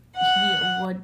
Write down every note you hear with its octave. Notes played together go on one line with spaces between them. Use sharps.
F#5